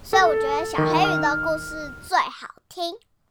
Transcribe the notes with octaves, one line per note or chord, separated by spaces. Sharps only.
A4
D#3
F6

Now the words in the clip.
所以我觉得小黑鱼的故事最好听。